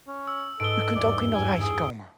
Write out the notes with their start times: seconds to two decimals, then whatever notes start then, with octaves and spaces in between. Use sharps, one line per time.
0.08 C#4
0.27 E6
0.60 G#2 A4 B4 D#6 D7 G7
0.96 E2 G2 D5
1.34 G#5
1.61 G#4